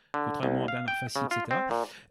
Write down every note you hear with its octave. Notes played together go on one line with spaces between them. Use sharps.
D3
C2
F5
G5
C#3
F4
C4
A#2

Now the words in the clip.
Contrairement à Bernard Fassi, etc.